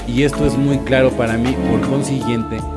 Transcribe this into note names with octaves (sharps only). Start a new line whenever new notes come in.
E3 A3 C#4 E4
D#3 G#3 C#4
C#3 F#3 A3 C4 D#4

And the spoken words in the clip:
Y esto es muy claro para mí. Por consiguiente,